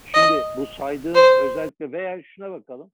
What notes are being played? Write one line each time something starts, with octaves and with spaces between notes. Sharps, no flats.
D#5
C5